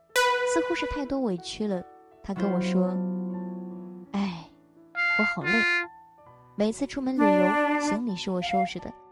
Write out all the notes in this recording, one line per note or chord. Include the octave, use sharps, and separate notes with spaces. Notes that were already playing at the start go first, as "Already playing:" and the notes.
B4
F#3 B3 E4 F4 B4 C5
F5
F4
D4
F5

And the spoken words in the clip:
似乎是太多委屈了。他跟我说：“哎，我好累。每次出门旅游，行李是我收拾的，